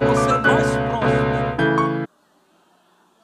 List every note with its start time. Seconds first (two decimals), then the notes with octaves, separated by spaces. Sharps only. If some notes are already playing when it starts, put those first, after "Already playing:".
Already playing: C#2 B2 A3 C#4
0.17 D6
0.30 E6
0.44 C#2 B2 A3 C#4 F#6
1.01 C#2 B2 A3 C#4
1.58 C#3 E3 A3 G6
1.78 C#6